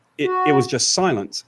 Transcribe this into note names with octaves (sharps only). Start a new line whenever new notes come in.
F#4